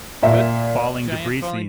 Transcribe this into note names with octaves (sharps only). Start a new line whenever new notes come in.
A#2 E5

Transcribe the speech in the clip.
Good. Falling Giant debris falling scene.